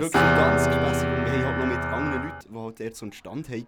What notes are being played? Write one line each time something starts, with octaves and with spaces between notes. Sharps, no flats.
E2 C3